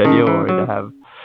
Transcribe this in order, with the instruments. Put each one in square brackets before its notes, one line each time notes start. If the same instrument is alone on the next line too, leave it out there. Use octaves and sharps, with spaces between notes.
[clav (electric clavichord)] D#3 [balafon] C#4 G#4 D#5
[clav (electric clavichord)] E3
F#3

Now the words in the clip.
idea Lori, to have